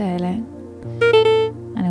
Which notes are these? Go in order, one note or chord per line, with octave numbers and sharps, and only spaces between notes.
A#4
A4
A4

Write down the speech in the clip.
האלה, אני